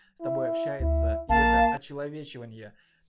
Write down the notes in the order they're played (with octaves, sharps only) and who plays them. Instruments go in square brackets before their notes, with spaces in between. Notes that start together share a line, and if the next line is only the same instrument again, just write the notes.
[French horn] E4
[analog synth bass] D2 [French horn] E4
[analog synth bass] A#1 [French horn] A#3 [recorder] F5 [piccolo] A5